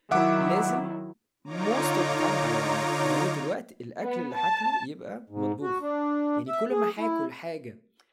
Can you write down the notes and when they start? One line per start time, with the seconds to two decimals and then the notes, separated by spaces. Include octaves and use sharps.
0.11 D#3 F#3 E4 E5 F#5 D6
1.44 D3 D#4 F4 C#5 A#5 D6
4.03 B3
4.36 A5
5.30 G#2
5.62 F#4
5.81 D4
6.48 E5
6.70 G#4
6.98 E4